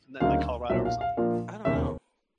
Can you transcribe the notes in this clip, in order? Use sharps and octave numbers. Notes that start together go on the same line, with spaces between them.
D2 C#3 F#3 A#3 D#4 F5
B1 A#2 F#3 E5
F5
F5
A#2 F3 A#3 D4 F4 F5
E1 D#2 C#3 E5